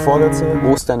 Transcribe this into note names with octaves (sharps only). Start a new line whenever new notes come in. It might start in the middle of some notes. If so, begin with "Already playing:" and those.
Already playing: D#3
C#3
C#3